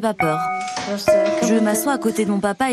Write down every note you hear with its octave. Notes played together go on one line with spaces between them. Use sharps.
F#5 D#6
E4 F4 D#5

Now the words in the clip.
pas peur. Je m'assois à côté de mon papa